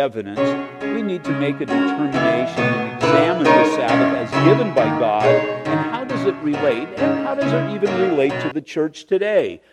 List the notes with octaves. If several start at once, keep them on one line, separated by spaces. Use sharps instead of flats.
B2 F#3 C#4 G#4 C#5
G#3 C#4 G#4
C#3 G#3 C#4
G#3 C#4 F#4 A#4
F#2 E3 G#3 B3
B2 F#3 B3
A#2 A#3 E4 B4
G#3 B3 D#4 A#4 C#5
E2 B2 G#3 C#4
C#3 F#3 A#3 C#4 E4
G#2 D#3 A#3
B2 G#3 D#4 G#4 C#5
G#2 D#3 F#3
E2 B2 F#3 C#4
G#2 F#3 B3 F#4 A#4
G#2 D#3 G#3 C#4
C#3 G#3 C#4 E4
G#2 F#3 A#3
B2 F#3